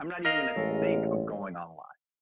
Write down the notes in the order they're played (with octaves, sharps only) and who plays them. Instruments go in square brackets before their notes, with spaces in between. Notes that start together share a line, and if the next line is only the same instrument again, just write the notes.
[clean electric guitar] A#4 D#5 F5
[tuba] A1 [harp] G#3 A4 C#5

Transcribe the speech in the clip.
I'm not even going to think of going online.